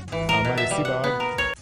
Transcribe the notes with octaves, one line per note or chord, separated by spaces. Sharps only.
E3
A#4
B2
E5
G3
F#5
B3
A#4
C#5